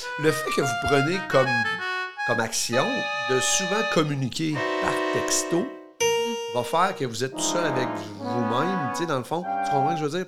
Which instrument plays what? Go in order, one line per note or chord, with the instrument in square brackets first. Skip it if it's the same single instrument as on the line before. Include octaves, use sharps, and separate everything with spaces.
[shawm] B4
D#5
D6
F5
F5
D#4
F#4
G#5
A4
F#4
G#5
[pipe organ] D5 G#5 D#6
[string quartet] D#4 F#4 B4 C5 D5 E5
[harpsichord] A#4
[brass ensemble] E3 F3 G#3 D4 D#4
B3 C#4
G2 C#4 F5 G5